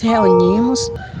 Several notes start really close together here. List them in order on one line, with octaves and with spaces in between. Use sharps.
D6 G#5 A#5 A#4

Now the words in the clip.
reunimos